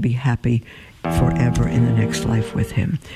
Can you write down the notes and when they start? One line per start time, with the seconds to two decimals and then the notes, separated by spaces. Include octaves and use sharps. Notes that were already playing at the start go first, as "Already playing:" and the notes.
1.04 E2
1.62 G3 A#3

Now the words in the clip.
be happy forever in the next life with Him